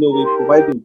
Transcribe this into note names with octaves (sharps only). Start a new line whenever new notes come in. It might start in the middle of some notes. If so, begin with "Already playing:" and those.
D#4 G4 A#4 A#5
C6
A5
G5